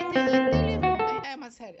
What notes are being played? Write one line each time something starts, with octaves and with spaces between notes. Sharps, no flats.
F4
C4
C4
D#2
F#4
A4